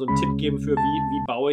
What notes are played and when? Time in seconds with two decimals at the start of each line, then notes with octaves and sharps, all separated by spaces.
0.08 D2 C#3 G#3 C#4 B5
0.77 A5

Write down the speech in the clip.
so einen Tipp geben für wie, wie baue